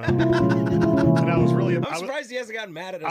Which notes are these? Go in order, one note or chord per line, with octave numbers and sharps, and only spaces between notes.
C3 G3 A#3 F4
E4
F4
A#2 F3 G#3 C#4
E3 G#3 F4
E4
C#4
C3 E3 A#3 E4
C3 E3 G3 A#3 F4